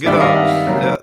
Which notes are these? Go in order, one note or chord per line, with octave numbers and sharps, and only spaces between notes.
G2 D#3 G3 D5 E5
D#5 F5
E5 F#5
C#3 F#3 A#3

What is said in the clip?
Ja. Genau. Ja.